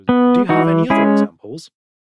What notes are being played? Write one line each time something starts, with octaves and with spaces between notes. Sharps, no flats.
B3
E3 D#4 F#4
G#3 C#4 E4 G#4